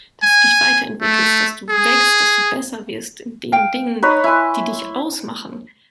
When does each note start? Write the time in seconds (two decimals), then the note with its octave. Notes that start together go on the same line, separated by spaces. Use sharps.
0.23 G#5
1.01 A3
1.69 G#4
3.52 F5 G5
4.03 D#4 B4 C#5 D#5
4.24 E4 E5 G#5 C6